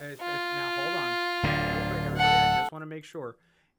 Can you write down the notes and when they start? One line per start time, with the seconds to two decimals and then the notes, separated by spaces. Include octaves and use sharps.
0.21 F4
1.43 D1 D3
2.17 A4 F#5